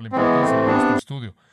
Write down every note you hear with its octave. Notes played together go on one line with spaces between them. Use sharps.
C4
E3 G#3 B3
A3 C4
C3
B3 D4